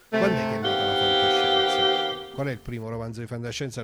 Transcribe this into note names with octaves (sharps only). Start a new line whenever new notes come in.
C3 A3
D#3 B3 C4 G4 F5 F#5